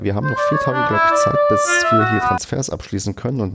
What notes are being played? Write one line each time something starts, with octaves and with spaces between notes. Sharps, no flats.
C5
D5
C#5
D4
E4
D5
D5
F4
E5
F#4
B3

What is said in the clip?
Wir haben noch vier Tage, glaube ich, Zeit, bis wir hier Transfers abschließen können und